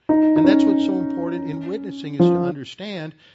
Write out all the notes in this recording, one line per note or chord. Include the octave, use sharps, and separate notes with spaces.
D#4
D#4
C#4
F3